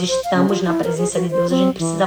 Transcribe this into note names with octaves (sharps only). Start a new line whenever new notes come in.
C5
F5
C#3
F4
E4
A#4
G#4
F#4
C5
C4
E3